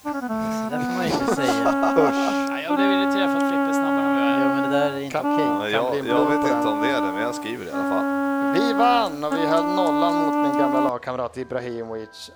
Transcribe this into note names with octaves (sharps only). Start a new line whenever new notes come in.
D4
C#4
B3
A3
B3
D4
C#4
B3
C#4
D4
C#4
D4
D4
C#4
C#4
D4